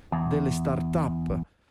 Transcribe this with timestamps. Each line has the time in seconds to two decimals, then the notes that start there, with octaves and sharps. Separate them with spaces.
0.12 E2